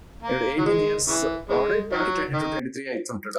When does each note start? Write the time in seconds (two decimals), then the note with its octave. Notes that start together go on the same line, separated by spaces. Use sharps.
0.23 A#3
0.58 F#3
0.66 G#3
1.07 C#3 E3
1.49 C#3 E3 G#3
1.92 D#3 F#3
2.34 D#3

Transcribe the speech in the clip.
ఇప్పుడు ఎయిటీన్ ఇయర్స్ వాడు ఇప్పటికి ట్వంటీ టూ ట్వంటీ త్రీ అవుతుంటాడు.